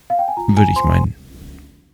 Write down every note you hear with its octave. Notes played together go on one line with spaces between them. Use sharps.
F5
G5
G#5
F4 A#5
G#5
C5 C6